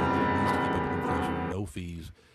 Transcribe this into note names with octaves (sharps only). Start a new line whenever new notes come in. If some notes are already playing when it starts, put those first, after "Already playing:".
Already playing: F#1 E2 C3 G3 B3
F#1
E2 C3 G3 B3
F#1
E2 C3 G3 B3